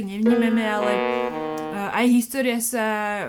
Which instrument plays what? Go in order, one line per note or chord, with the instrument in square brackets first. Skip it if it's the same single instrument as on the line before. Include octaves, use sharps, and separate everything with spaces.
[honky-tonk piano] A#3 B3
[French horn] B2
D#3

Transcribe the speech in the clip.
nevnímame, ale aj história sa